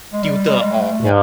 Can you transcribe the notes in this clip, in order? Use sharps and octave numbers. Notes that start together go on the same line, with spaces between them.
G#3
G3
G#3
G3
G#3
A3